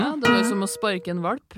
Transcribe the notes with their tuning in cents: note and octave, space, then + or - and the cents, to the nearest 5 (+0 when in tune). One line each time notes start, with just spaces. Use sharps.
A#4 +45 D#5 +25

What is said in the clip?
Ja, det var jo som å sparke en valp.